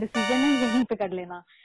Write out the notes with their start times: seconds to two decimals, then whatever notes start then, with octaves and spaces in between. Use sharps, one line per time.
0.15 D5 F#5 A#5